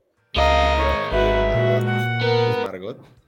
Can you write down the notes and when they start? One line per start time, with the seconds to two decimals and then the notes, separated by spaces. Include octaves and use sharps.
0.36 C#2 G#3 A#4 D#5 F5
0.78 C#5
1.12 G#1 F#4 B4 E5
1.54 A#2 F#4
1.86 F#5
2.21 B3 A#4